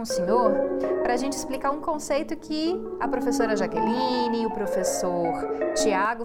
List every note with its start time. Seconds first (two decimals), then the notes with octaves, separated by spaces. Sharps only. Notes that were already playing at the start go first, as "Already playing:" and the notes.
0.09 A3 C5
0.28 F#4
0.39 C5
0.46 C#4 C#5
0.64 F#4
0.84 F#4 D#5
1.01 D#4
1.19 C4
1.38 D#4
1.56 A4
1.74 A4
1.93 A3
2.12 A4
2.30 D#4
2.48 A3
2.67 A4
2.86 F#4
3.03 C#4
3.22 C#4
3.40 A4
3.59 A3
3.77 F4 A5
3.87 A#5
3.95 C4 A5
4.14 F4 A5
4.32 A4
4.51 A4 F#5
4.65 C5
4.69 A4 C#5
4.81 D#5
4.87 C#4 F5
5.05 C#4
5.24 C#4 F#5
5.42 A4
5.61 F4 D#5
5.80 C#4